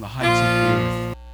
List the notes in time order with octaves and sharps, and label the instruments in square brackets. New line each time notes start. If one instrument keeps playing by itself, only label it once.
[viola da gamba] A#2 F3 [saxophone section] F4